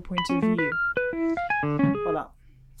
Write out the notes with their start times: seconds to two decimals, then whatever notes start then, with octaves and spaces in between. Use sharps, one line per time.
0.18 B5
0.29 C#4
0.43 A3
0.58 B4
0.72 F6
0.97 B4
1.13 E4
1.37 F5
1.50 G#5
1.63 D3
1.79 C#4
1.95 G#4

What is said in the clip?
point of view. Voila.